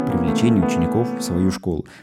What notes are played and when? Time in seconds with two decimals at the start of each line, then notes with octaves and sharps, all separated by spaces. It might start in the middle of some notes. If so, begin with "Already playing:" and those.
Already playing: C3 E3 B3 C#4
0.10 A#3
0.28 C3 E3 A3
0.63 B3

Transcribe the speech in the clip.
привлечения учеников в свою школу.